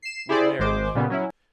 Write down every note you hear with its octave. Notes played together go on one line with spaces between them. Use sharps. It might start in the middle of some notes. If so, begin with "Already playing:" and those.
C7 E7
E4 G4 G#4 C5 D5
G#1 G#3 C5 D6
A#2 C#3 G3 B3
F#3 C#4 E4